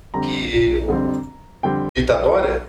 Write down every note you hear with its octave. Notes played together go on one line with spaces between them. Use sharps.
F2 D3 G3 C4 A#5
F2 D3 G3 C4
F2 D3 G3 C4 G5